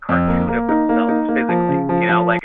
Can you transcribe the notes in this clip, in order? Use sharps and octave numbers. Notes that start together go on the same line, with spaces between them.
F2
A#3
A#3
D#4
A#3
D#4
A#3
F3
C#3
F3
F3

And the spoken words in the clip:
cartoon of themselves physically. You know, like